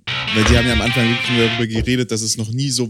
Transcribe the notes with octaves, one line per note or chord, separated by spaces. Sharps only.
C2
A3 A#3
A#3
C4 G4
A3 F4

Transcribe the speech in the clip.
weil die haben ja am Anfang wirklich nur darüber geredet, dass es noch nie so